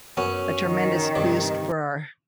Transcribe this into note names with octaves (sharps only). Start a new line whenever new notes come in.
F#2 B3 C#4
D#3
G2 C3 D5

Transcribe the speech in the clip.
a tremendous boost for our